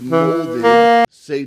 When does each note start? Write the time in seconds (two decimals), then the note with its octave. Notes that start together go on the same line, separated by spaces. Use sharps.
0.10 E3
0.62 A#3